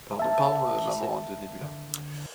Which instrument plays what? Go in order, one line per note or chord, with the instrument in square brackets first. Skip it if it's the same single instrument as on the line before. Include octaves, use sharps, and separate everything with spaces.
[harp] A#3 [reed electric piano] E5 A5
[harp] D3